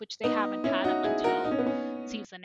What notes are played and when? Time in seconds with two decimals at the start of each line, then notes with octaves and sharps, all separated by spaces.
0.24 B3 D#4
0.64 C#4 E4
0.84 D#4 F#4
1.04 E4 G#4
1.24 F#4 A#4
1.44 D#4
1.51 C#4
1.59 B3
1.66 C#4